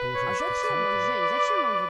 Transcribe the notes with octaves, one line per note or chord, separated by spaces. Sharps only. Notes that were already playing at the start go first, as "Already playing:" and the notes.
Already playing: B4
C#5
D5
D5